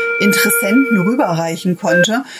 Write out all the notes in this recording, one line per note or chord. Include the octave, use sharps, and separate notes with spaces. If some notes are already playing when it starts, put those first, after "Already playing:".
Already playing: A#4
C5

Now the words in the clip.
Interessenten rüberreichen konnte.